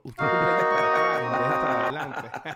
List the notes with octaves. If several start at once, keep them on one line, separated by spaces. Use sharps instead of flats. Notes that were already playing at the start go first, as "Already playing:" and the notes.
A#3 D#4 F#4 F5
C#6
D#6
C#6
C4 D#4 F#4 D#6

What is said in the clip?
Usted cumpleaños para atrás en vez de para adelante.